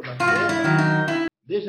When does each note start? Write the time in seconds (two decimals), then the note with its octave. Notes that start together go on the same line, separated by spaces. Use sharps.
0.20 G#2 F4
0.28 F#4
0.35 F4
0.49 E4
0.64 D#3 F#3
0.78 D#4
1.08 E4